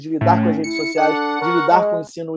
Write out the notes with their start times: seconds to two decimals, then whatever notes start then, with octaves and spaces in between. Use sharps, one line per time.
0.21 A2 C#4
0.64 E4 C#7
0.98 D4 A4 F#5
1.41 A#4 C#6
1.71 G#3 D#5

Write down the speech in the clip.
de lidar com as redes sociais, de lidar com o ensino